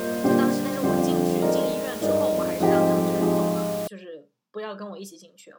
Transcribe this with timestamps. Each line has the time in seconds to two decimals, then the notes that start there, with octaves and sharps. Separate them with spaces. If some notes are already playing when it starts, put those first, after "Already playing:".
Already playing: G3 A#3 F4 C5 D#5
0.24 A#2 D3 G3 D4 G4 C5
0.83 F2 D3 G3 D4 G4 C5
1.42 G#3 D#4 A#4 D5
2.01 G2 G#3 D#4 A#4 D5
2.30 F2
2.60 F2 G#2 F3 G#3 D#4 G4
3.19 G#2 F3 G#3 D#4 G4